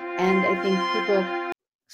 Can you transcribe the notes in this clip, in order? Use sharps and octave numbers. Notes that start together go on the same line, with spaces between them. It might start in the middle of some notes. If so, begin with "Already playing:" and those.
Already playing: C4 F4
C6
C6